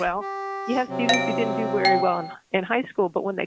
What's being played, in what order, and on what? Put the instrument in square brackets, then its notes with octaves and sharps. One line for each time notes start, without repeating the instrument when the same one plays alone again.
[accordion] G4
C3 F#3 C4
[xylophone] F5 D7
G5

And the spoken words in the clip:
well. You have students who didn't do very well in, in high school, but when they